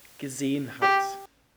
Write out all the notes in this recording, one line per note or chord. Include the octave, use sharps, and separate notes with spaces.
G4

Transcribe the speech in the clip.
gesehen hat.